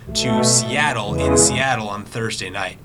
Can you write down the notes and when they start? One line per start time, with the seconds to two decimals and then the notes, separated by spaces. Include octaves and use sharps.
0.09 B2 A3
1.01 E2 C#3 E3 G#3